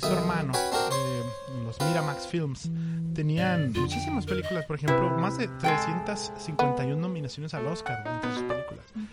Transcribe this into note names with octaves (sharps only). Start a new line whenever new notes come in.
B1 D#3 E5 D#6
C#4 F#4 B4 G5 G#5 B5
C4 D4 F#4 A#4 G5
C5 C#5 C6
C4 F4 B4
E3
G#2 C3 D#3 D5
F2 D3 F4
G5
A#4
D#5
C3 E4 B4
G#3 A4 G5
B3
A3
F#5
D#4
B3
B2
D5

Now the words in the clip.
su hermano, eh, los Miramax Films, tenían muchísimas películas, por ejemplo, más de 351 nominaciones al Oscar entre sus películas.